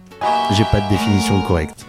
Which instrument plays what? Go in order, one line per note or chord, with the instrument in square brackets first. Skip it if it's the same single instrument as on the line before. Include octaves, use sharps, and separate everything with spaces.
[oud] F#3 [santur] A#3 F#4 D#5 [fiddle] G4 E5 [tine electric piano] G#5 B5
[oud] F#3 G#3 A3 [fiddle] A#4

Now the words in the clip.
j'ai pas de définition correcte.